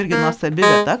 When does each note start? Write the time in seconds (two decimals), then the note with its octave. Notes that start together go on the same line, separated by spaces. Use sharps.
0.12 A#3
0.62 G#3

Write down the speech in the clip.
irgi nuostabi vieta